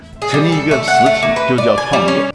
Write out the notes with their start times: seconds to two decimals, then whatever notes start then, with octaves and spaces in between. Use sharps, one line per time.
0.22 G#4
0.34 G3
0.52 A4
0.71 A3
0.88 F#5
1.06 A3
1.23 A#3
1.36 B4
1.58 D5
1.78 G#5
1.93 G3
2.08 C#4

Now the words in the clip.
成立一个实体就叫创业。